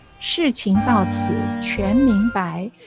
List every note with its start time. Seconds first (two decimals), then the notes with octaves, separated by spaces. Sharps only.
0.75 G2 D#3 G3 A#3 G5
1.77 F1 C5
2.09 F6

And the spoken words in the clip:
事情到此全明白，